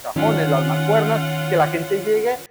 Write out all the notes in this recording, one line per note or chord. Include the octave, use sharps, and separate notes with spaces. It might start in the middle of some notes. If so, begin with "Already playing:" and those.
D#3 C#4 F4 F#5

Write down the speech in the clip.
cajones, las mancuernas, que la gente llegue